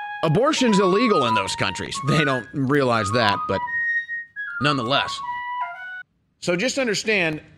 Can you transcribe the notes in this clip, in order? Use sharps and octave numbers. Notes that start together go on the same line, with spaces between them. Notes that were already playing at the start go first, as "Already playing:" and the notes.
Already playing: G#5
A#5
B5
C#6
C#6
D#6
B5
A#5
C#6
D#6
F#6
G#6
F6
D#6
C#6
B5
D#6
B5
A#6
G#6
F6
D#6
C#6
C#6
B5
C#6
B5
F5
F#5